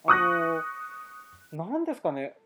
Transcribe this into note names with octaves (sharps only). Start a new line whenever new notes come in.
C#6 D#6 F#6 A#6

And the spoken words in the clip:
あの何ですかね。